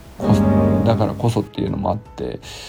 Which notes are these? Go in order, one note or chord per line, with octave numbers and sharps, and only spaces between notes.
G1 D#2 G3 G#3 A#3 C#4